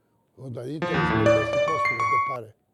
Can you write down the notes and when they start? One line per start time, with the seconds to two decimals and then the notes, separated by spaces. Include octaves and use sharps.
0.82 F3
0.94 D#2
1.10 A2
1.26 D5
1.53 D5
1.68 C#6
1.85 C7
2.00 C#6